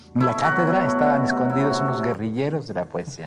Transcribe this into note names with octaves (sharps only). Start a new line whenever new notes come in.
A3 E4
B2
F#4
F#3
B2 E4
A3
B2
A3
C3
F#3 E4
C3 F#4
A3
C3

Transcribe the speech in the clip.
la cátedra, estaban escondidos unos guerrilleros de la poesía.